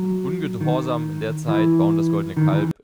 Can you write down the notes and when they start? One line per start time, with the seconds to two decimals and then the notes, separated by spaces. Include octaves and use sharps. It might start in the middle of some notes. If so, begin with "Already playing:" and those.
Already playing: F#3
0.61 D#3
1.48 E3
2.37 D#3
2.51 E3